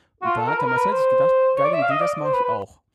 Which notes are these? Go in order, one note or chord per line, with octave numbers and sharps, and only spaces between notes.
F#4
F4
A4
A#4
B4
A#4
B4
C5
C#5
D5
E5
F5
D#5
D5
C5
B4
B4